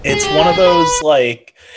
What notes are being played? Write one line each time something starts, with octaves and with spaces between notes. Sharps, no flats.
G#4
G4
G#4
G#4
B4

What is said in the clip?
It's one of those like